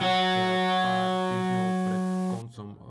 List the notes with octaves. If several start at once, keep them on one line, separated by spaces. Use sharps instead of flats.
F#3 F#4